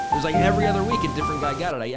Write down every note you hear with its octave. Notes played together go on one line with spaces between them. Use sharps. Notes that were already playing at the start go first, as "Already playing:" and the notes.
Already playing: G5
A5
E2 B2 G3 D4 F5
G5
C6
D6
E6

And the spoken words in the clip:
It was like every other week a different guy got it.